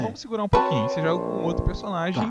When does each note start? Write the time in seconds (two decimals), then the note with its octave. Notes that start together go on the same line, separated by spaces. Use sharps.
0.53 C4 F#4 B4 C#5 A5
1.02 A#1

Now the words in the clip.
vamos segurar um pouquinho. Você joga com um outro personagem Tá.